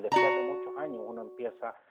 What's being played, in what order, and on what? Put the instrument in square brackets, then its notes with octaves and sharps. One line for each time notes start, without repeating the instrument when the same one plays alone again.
[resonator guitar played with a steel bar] F#4 D5 A#5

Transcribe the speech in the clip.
después de muchos años uno empieza